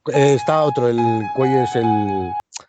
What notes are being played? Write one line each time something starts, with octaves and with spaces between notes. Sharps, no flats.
G#5
G#5
F#5
F#5
G#5